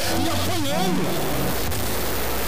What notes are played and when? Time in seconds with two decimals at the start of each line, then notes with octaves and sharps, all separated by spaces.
0.03 F#2 C3 F#3 B3 E4
0.25 F#2
0.47 A2
0.68 E3 F#3 B3 F#4
1.01 D3
1.34 C3 F#3 B3